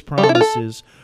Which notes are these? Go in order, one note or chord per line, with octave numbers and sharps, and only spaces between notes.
G3
A4
E4
F4
A4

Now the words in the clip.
promises,